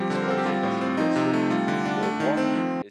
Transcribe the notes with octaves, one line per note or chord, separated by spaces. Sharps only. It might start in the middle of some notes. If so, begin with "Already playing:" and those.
Already playing: F3 G3 C4 G4
D3
C5
A#4
C4 A4
G4
G3 F4
A2
C4
F3 D#4
C3
A3
G3 F4
D3
D4
A3
D#3
C4
F3